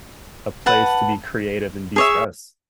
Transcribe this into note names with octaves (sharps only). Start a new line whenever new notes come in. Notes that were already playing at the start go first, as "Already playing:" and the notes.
B4 F#5 A5
G#4 C#5 E5